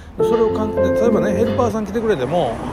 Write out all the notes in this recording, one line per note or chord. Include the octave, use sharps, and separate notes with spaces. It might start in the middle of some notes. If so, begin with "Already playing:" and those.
F3 A4
F2
F2 C5
A3
G2